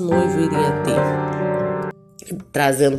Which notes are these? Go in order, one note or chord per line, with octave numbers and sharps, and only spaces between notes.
F#2 G4
D3 A#4
D5
D3 C5
F#3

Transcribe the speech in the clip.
noivo iria ter? Trazendo